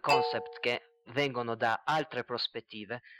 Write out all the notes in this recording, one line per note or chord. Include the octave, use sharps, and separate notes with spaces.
A#4 F#5 A5 E7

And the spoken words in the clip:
concept che vengono da altre prospettive,